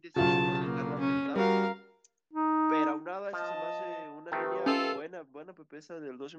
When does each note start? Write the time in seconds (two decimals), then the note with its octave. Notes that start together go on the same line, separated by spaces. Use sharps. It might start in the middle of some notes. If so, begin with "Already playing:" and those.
0.16 B1 C#3 F4 F#4 A5
0.64 A#3
1.00 C#4
1.36 G3 F#4 A#4 F5
2.33 D#4
3.33 F3 D#5 A5
4.32 D#3 A3 C4 G4 B4
4.66 C#4 F4 A4